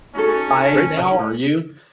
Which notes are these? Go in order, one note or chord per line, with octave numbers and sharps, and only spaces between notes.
C#4 D#4 F#4 A4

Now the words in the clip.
I Right now- assure you,